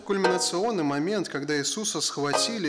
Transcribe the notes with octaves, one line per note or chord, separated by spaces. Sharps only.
D#3 B3 D#4
C#3 F3 D#5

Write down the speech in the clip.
кульминационный момент, когда Иисуса схватили